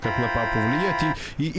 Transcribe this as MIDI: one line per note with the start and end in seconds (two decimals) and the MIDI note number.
0.04 1.12 64
0.04 1.12 65
0.04 1.12 72
0.04 1.12 79
0.04 1.12 82
0.04 1.12 83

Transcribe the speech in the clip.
как на папу влиять. И, и